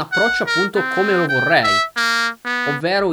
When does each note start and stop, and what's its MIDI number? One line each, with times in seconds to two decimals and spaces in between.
0.12 0.41 78
0.46 0.65 70
0.76 1.24 60
1.29 1.54 79
1.63 1.84 76
1.96 2.29 58
2.45 2.76 59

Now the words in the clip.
approccio appunto come lo vorrei. Ovvero